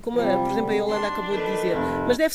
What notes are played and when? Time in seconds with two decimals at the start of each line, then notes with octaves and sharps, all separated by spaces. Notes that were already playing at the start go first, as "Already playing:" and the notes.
0.14 C3 F3 G3
0.56 D3
0.88 D#2 D4 C6
1.30 D#3 A3 B4
1.73 F1